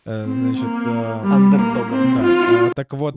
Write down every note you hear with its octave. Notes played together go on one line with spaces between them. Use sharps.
C4
A#3
G3
A#3
C4
F4